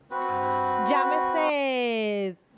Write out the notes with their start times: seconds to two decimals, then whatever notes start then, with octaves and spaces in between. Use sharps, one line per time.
0.11 C4 F#4 B4